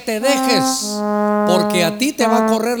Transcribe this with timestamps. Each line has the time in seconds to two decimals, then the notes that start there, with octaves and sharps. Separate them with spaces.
0.22 C4
0.82 G#3
2.20 A3